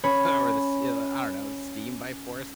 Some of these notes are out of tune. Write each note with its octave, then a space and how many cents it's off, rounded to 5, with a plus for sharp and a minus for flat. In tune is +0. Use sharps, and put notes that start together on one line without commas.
C#4 +0 C#5 +0 B5 +0